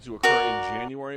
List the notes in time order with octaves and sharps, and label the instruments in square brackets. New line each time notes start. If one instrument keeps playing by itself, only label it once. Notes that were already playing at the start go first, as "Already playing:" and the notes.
[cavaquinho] F#4 A#4 D5